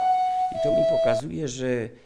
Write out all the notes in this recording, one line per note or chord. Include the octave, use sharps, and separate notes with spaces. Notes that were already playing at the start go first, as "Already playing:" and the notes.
Already playing: F#5
E5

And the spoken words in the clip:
I to mi pokazuje, że